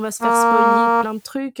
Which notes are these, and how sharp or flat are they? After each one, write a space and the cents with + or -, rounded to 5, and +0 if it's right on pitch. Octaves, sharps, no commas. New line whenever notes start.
A#3 -5